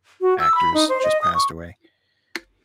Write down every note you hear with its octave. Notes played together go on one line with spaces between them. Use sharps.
F#4
E6
B5
D#4
C5
D#5
D#6
C#6